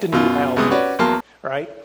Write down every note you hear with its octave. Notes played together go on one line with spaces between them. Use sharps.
F#2 B2 F4
C2 F#2 G#3 B3 D#6
C#4 F#4 B4 C#5 D5
E2 F#3 A#3 A5 C6 F6